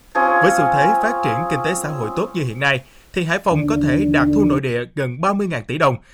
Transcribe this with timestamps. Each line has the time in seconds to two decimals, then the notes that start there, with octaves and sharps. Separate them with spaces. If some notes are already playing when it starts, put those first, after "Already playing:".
0.15 F3 C4 C#4 G#4
3.51 D#2 D3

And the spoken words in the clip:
Với xu thế phát triển kinh tế xã hội tốt như hiện nay, thì Hải Phòng có thể đạt thu nội địa gần 30.000 tỷ đồng,